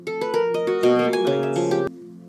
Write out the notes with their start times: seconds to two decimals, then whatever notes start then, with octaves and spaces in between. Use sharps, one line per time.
0.07 A4
0.21 B4
0.34 A#4
0.54 D#5
0.67 F#4
0.83 B2
0.99 A#3
1.13 G#5
1.27 C#3
1.43 E5
1.56 F3
1.71 G4